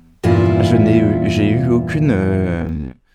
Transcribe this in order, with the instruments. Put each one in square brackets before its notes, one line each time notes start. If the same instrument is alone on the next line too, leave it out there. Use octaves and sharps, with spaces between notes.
[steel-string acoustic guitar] E2 G2 A#2 E4 F4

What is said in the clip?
je n'ai eu, j'ai eu aucune. Euh,